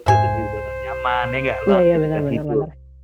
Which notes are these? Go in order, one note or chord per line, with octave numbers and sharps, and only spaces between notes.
F2 G#2 C5 E5 G#5